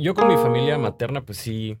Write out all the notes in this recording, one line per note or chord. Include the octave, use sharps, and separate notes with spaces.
A#3 G#4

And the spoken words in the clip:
Yo con mi familia materna, pues sí.